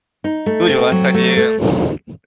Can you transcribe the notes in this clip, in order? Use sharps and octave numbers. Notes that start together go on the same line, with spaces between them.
D#4
A3
C4
F#3
A3
A3